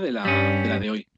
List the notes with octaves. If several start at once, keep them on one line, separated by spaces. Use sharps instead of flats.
G2 G3 C#4